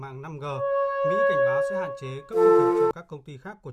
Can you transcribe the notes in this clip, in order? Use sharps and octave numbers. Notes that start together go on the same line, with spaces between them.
C#5
F3 A4